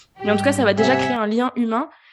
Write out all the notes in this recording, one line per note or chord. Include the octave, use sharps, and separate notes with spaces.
G#2 G3 G4
C3 E5 F#5 G#5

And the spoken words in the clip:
Mais en tout cas, ça va déjà créer un lien humain